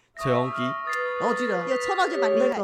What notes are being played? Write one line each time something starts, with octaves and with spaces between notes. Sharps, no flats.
E5 C#6 D#6 A#6
F6
B4 D#6 A6 C7
B6 F7
G4 C#5 B6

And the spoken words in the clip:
吹风机。然后我记得有抽到就蛮厉害的那。